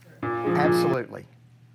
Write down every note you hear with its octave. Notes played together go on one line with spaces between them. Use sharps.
A#2
F3 G#3
A#2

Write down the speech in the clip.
Absolutely.